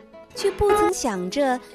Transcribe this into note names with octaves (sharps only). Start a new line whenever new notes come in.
G#4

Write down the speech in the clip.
却不曾想着